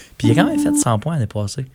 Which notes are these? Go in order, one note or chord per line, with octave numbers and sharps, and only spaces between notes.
D4